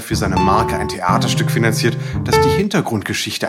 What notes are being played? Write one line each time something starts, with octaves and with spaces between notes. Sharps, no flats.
E1 D2 E3
F#4 A5
C3 F3 G#3 C4
D#3
D#1 G#2 D3
F#1 E2 C#3 A4